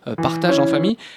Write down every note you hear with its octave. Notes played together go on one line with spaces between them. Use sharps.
E3
C#4 E4 C#5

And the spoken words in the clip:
partagent en famille.